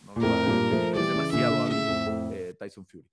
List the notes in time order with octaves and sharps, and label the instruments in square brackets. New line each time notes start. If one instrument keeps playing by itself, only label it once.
[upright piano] A#2
[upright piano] F2 A2 [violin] A#4
[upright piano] G2 A#2
F3 A3
[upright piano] E3 G3 [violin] D5
[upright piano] C#3 E3
[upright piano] A#2 D3 [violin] E5
[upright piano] A#2 D3
[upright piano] A2 C#3 [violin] E5
[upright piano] F2 A2
F2 A2